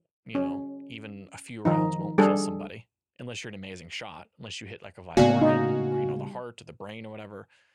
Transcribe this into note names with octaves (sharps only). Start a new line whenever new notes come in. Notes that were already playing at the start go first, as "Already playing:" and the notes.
C#4
D#3 F3 D#4
G3 D4 G#4 A4
A2 C#3 A#3 B3 F#4 D5 F5 G#5
D#4